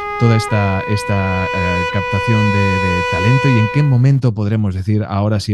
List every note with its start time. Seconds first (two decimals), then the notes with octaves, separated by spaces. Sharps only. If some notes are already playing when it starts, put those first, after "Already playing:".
Already playing: G#4
0.49 B4
1.90 B4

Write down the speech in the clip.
toda esta, esta eh, captación de, talento y en qué momento podremos decir ahora sí